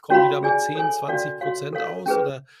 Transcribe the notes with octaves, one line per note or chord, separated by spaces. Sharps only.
C#4 F#4 C#5 F5 B5
G#4 D5 G#5
A4 C#5 G#5
C#4 F#4 A4 D5 F5
F#4 C#5 F5
A4 C#5 F5
C#4 G#4 B4